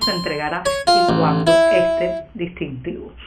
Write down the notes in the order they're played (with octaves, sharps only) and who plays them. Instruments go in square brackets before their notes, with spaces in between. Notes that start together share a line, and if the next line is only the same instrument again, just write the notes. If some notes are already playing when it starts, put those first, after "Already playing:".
[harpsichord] C6
C#5
F4
A1
E4